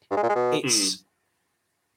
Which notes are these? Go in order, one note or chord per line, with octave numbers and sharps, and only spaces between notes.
G2
G#3
A#2
G#3
B2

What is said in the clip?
It's